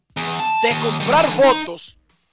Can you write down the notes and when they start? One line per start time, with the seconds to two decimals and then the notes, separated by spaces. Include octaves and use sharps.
0.17 E2
0.40 A5
0.71 D#2
1.00 D#3 G3
1.17 D3 E3
1.44 D#4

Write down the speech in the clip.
de comprar votos